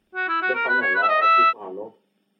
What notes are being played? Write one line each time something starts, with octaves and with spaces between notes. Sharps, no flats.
F#4
E4
F#4
A#4
B4
C#5
B4
E5
D#5
E5